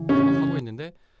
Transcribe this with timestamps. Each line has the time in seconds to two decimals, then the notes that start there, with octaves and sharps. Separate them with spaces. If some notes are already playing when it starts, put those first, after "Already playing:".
Already playing: C#3 E3
0.09 C#4